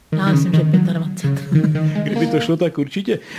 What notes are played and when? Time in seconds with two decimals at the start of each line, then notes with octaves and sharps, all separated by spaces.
0.12 D#3
0.26 D#3
0.33 C#3
0.53 D#3
0.73 F#3
1.24 C#3
1.55 D#3
1.75 D#3
1.95 G#3
2.16 A#3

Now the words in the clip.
Já myslím, že 25. Kdyby to šlo, tak určitě.